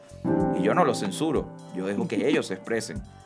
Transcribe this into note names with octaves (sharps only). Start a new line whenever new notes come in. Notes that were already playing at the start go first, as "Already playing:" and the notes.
E3 C4 D4 G4